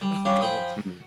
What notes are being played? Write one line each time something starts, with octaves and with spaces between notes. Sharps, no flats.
G3
G3 C#4 D4 F5
F3 G#4 G5 B5 D#6